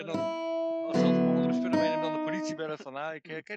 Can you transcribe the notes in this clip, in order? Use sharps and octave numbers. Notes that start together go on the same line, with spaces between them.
E4
D3 F#3 B3
D#4